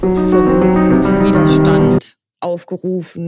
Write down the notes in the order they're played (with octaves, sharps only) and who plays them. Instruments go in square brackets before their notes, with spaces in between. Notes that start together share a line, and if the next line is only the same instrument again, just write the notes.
[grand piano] F#3
D#4
F#4
C4
F#3
D#4
C3
G3
D#4
D#3
C3
G3
B2